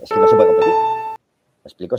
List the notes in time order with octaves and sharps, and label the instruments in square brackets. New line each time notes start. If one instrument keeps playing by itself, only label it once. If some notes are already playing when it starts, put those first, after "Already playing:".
[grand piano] A4
A5